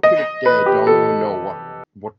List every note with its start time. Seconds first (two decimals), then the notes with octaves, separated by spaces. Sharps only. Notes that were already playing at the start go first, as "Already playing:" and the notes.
0.03 D#5
0.46 B4
0.66 G4
0.87 A4